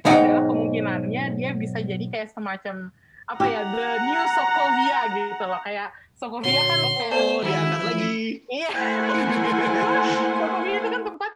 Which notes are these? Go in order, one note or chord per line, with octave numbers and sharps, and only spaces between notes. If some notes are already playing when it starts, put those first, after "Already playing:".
B1 G#2 D#4 F#5 G5
G4 F#5 A#5
A#2 D3 F#4 C#5 C6
B3 A4 C5 D5 G#5
D#3 G#3 E4 F#4
E3 F3 C#4
A3 A#3 E4 C5 F#5 G#5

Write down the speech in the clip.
itu adalah kemungkinannya dia bisa jadi kayak semacam apa ya the new Sokovia gitu loh kayak Sokovia kan kayak Oh, diangkat lagi. Iya. Sokovia itu kan tempat